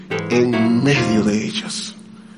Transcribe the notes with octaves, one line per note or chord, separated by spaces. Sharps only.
G#2 E3 G#3 G4 A4
F#4 G#4
A2 F#3 A#3 E4 F#4
F2 C3 D#3 G3 A#3 D#4 F4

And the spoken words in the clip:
en medio de ellos